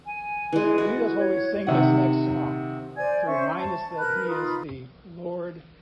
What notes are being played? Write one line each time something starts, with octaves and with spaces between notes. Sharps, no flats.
G#5
E3 G#3
F#4
C#5
C3 D#3 F#5
C5 D5 G#5 G#6
C#4 C5 E5 C#6
A5
A#4 B4 B5 F#6
D#4 F4 B5 D#6